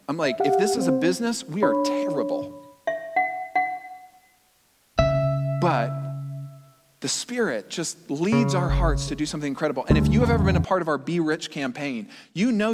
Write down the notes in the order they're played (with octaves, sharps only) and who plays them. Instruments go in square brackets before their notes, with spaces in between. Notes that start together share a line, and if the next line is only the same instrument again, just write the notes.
[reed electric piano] E5
G4 F5 F#5
C4 C5
[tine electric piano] D4 C#5 B5
[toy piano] E5
F#5
F#5
[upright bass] C#3 [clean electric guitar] E5
[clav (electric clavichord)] C#3
[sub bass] G1
[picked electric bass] D2 D3 G3 A3
G1 E2 C#3